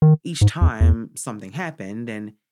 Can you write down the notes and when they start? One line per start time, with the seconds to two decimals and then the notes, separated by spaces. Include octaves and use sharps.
0.02 D#3
0.41 G#2
0.61 E2
0.81 E2